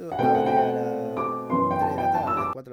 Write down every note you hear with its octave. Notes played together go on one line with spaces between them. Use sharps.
F#5
B2 A3 C4 G5
F#5
G5
F#5
D6
F#2 E3 B3 C6
G5
A5
G5
A5
E6
D6